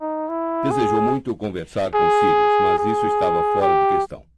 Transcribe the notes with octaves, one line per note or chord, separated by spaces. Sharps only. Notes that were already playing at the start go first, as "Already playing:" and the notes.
Already playing: D#4
E4
G#4
G#4
G#4
G4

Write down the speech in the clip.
Desejou muito conversar com Sirius, mas isso estava fora de questão.